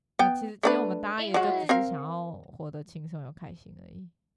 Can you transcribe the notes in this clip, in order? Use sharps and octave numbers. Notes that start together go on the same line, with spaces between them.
B3 G5
A3 D4 B4
F#3 G#3 F#4
C4 A#4 F5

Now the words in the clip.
那其实其实我们大家也就只是想要活得轻松又开心而已。